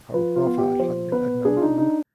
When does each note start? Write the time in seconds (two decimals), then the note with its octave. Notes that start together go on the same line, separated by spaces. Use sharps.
0.14 F3 B4
0.36 F4
0.46 B3
0.58 G4
0.79 F3 C5
1.12 B3 B4
1.45 D4 G#4
1.57 F4
1.62 D#4
1.78 D4 D#4